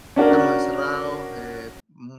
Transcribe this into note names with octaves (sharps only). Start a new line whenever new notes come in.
C#4 D4 F#4 A#4